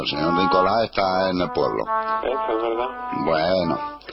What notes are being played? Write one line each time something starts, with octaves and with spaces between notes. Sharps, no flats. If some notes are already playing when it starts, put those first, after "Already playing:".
C#4
B3
B3
A3
A3
B3
D4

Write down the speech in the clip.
El señor Nicolás está en el pueblo. Eso es verdad. Bueno,